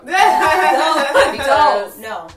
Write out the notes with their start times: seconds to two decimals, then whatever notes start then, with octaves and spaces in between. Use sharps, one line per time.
0.19 F#5
0.31 A5
0.43 D6
0.55 F#5
0.67 G5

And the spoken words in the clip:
No, Because- no, no.